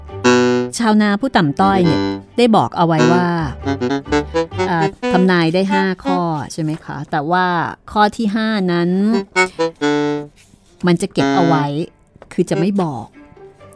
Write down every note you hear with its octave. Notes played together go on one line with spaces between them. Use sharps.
B2
G2
A#2
G2
B2
C#3
B2
C#3
D3
E3
F#3
G3
B3
D4
C#4
G3
F#3
E3
D3
C#3
G3